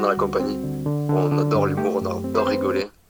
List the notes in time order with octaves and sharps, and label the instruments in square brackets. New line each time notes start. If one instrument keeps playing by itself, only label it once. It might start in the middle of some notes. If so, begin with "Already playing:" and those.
Already playing: [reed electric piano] G3 F#4
D2
C4
D3
D3
D3
D3
G2
A3 G4
F#2
C4
B4
C5
C4